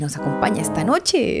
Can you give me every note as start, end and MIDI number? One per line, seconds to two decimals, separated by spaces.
0.18 0.54 55
0.18 0.54 60
0.18 0.54 63
0.18 0.54 67
0.18 0.54 71
0.56 0.87 44
0.56 0.87 50
0.56 0.87 56
0.56 0.87 57
0.56 0.87 63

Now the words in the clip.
nos acompaña esta noche.